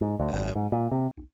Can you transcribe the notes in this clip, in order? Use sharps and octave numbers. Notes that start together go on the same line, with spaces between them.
G#2
D2
G#1
G#2
A#2
C3